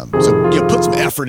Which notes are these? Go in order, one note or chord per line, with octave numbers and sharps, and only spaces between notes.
F2 C3 D#3 G#4
F4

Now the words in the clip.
Um, so you know, put some effort